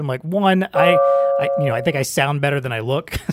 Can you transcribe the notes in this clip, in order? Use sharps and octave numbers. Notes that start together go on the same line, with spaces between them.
C#5 F5 D6